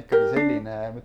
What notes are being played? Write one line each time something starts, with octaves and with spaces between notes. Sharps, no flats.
G4 A#4
D4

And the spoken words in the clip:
ikkagi selline, me